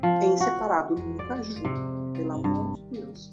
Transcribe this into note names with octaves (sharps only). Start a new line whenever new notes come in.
F3
F#4
D5
C3
G2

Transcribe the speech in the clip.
em separado, nunca junto, pelo amor de Deus.